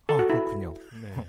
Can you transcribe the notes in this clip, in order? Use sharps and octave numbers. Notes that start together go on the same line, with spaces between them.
A4
F#4
E4